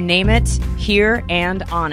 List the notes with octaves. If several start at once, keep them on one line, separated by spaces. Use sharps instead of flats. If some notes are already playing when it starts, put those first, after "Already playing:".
F1 B1